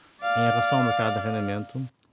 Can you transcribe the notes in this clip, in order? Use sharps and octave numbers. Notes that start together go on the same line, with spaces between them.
D5 F5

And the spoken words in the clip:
em relação ao mercado de arrendamento,